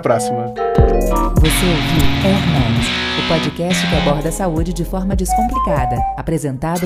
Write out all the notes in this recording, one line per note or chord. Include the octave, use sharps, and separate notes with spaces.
A3 B4 F#5
G4 A4 A#4 F5 G5 E6
C#4 G4 A4 A#4 G5
B4 D#5
A#3 D4 E4 A#5 B5 D6
A#2 C#3
B2 F#3
F2
F#5
C6
D5
F#5
G5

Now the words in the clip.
próxima. Você ouviu AirMed, o podcast que aborda a saúde de forma descomplicada, apresentado